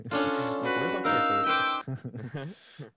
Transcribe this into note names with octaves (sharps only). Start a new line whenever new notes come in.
C#4 D4 F4 A4
F#4 B4
D#4 A#4 F5 E6
B4 C5 G5 D6